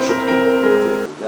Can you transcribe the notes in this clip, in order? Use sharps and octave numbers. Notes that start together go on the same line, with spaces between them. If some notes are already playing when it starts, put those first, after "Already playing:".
Already playing: C4 E4 C5
A#4
C4 A#4
A#4
G#3 A#4